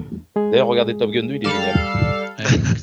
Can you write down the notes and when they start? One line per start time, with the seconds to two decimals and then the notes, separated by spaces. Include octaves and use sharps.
0.36 G#3 G#4
1.44 G3 A4 F5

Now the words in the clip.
D'ailleurs, regardez Top Gun 2, il est génial. Ouais.